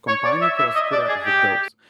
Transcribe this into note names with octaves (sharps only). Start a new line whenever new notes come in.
C#5
D5
E5
E5
D#5
D5
G#4
G4